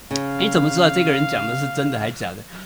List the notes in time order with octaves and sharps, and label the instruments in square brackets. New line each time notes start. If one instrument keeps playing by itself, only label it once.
[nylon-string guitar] C#3 [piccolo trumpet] F5